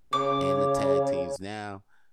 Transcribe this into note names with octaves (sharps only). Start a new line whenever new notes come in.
C#3 C#5 D6